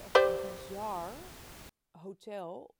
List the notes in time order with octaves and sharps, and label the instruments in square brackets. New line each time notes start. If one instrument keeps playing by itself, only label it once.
[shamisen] G4 C5 D5